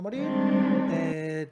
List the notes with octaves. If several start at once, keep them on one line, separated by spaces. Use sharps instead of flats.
D#3 G3 G#3 C4 D4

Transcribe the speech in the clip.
morir. Eh,